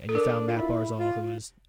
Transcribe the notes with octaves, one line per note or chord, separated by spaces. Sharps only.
A4
D4 A#4
F4
E4
F4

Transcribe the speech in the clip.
And you found Matt Barzal, who is